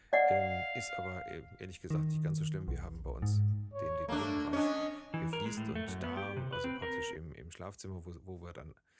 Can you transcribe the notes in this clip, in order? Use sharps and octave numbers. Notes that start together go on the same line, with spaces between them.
D5 D#5 F5 F#5
D#3
B1
G#2
C#5
A3 A#3 D4
C#4 D4 D#5
E3
A#4
G#3
A2
A3
F#2
B3
G4
C3
B4
C4
A#4